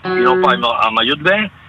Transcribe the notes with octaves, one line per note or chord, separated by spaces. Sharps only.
F#3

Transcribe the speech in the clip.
et non pas en maillot de bain